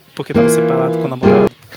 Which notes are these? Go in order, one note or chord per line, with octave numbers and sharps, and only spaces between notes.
E3 A#3 F4
C3 G3 A#3 F4 G#4